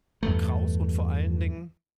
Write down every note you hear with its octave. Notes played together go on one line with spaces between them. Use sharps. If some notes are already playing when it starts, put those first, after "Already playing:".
E2 G2 A3